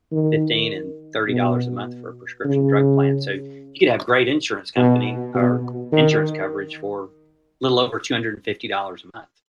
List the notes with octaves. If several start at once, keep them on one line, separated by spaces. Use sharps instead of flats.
D#3
B2
C#3
B2
B2
D#3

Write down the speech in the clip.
15 and 30 dollars a month for a prescription drug plan. So you could have great insurance company or insurance coverage for a little over $250 a month